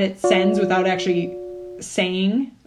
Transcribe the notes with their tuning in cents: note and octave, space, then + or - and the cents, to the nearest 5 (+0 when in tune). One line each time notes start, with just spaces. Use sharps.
F4 +45 D5 -40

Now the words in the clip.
it sends without actually saying,